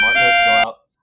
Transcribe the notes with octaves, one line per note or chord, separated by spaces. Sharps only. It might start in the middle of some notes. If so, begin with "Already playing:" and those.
Already playing: G6 D7 G7
F5